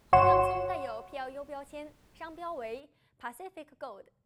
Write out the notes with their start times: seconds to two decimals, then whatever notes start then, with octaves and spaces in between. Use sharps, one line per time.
0.13 G1 F#4 C#5 F#5 C6 E7